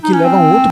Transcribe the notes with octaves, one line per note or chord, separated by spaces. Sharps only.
D#4
C#4
C4